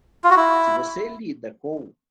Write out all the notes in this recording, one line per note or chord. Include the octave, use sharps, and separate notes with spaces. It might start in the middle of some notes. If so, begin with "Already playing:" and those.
F4
F#4
E4